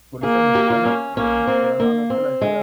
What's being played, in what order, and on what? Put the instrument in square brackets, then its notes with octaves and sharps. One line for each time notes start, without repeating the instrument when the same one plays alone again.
[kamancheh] A#3 [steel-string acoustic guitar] G#4
[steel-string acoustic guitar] G4
F4
C#4
[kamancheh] A#3 [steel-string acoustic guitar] C#4
[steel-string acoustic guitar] C4
A#3
C4
G#3